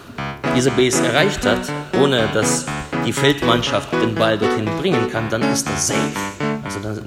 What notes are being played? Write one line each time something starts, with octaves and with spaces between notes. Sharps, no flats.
C#2
C#3 E3 B3 E4
C#2
C#3 E3 B3 E4
D3
F#3 B3
D3
F#3 B3
D2
C#3 E3 B3
D2
C#3 E3 B3
C#3
E3 B3 F#4 B4
C#3
E3 B3 F#4 B4
E3
B3 F#4 A4
E3
B3 F#4 A4
D2
D3 A3 C#4
D2
D3 A3 C#4
G2
D3 A3
G2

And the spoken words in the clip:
diese Base erreicht hat, ohne dass die Feldmannschaft den Ball dorthin bringen kann, dann ist er safe. Also dann,